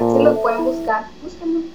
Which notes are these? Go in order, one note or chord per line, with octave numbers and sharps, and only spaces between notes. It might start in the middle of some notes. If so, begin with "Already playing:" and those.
Already playing: A#2 A4 C5 E5 A5
A4
E5
E4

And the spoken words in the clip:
Si lo pueden buscar, búsquenlo.